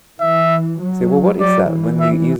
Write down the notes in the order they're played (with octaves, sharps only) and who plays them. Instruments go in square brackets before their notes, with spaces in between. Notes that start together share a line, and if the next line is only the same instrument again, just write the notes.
[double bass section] E3 [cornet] E5
[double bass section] F#3
[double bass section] F#3 [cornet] D5
[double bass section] E3
[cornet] E5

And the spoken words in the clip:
I say, well, what is that? When you use